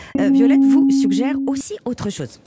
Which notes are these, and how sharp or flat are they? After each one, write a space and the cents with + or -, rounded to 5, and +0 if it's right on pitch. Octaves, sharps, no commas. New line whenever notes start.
C#4 -30